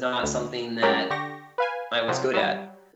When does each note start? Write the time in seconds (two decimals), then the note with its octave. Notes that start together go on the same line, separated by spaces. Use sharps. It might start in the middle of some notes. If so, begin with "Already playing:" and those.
0.23 D2
0.82 F#3 G#3 C#4 G4 A#4
1.10 D3 G4 C#6 A#6
1.58 B4 F5 G#5
2.08 C3 F3 F#3
2.34 F#3 G3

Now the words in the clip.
not something that I was good at.